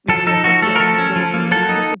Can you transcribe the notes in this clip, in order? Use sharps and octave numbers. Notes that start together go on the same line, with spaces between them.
F3 A4
D#4 A4
F3 F#4
A3 A4
A#4
F3 A4
C#4
F3
A#3
F#3 A4
D#4